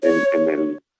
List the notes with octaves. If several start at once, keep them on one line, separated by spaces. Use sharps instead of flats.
C#5